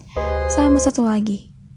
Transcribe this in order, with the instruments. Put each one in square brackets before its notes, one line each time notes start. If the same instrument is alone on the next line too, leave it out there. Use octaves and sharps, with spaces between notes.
[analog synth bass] D2 [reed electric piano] G4 B4 D#5 [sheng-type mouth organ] G#4 C6 [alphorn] C5